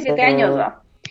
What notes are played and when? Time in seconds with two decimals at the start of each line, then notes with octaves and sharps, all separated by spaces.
0.08 D3
0.22 D3
0.26 C#3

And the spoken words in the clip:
siete años, ¿va?